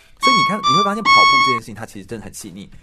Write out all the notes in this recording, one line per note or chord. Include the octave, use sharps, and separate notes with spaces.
C#6
D6
C#6